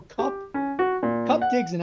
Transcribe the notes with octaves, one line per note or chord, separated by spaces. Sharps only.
G4
C#4
F#4
A#2
F#5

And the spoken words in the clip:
Kupp, Kupp, Diggs, and